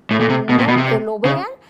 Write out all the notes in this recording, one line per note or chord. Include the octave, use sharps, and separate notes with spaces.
A2
A#2
C3
B2
A#2
B2
C3
C#3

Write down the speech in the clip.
no eh, lo vean